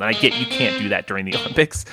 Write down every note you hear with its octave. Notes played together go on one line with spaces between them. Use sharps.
G#3
A#3
C4
A#3